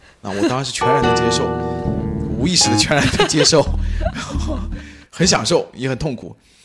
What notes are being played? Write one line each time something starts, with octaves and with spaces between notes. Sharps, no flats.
F#4 A#4 A5 D6
E2 A#2 F#3 F#4 D5
D#1 C#2 A2
G#2 G#5
D#1
D3
D1
D4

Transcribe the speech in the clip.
啊，我当然是全然的接受。无意识的全然的接受，很享受也很痛苦，